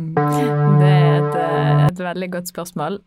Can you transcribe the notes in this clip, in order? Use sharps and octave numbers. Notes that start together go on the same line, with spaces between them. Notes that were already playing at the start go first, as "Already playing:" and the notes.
D3